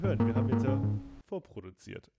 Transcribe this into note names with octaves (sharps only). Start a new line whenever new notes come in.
G#2
G#2 A#3
G#2 A#3
G#2 A#3
G#2 C#4
G#2